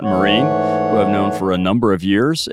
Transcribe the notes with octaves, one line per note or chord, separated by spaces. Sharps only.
G#2 E3 A3 C#5 F#5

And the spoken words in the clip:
and Maurine, who I've known for a number of years.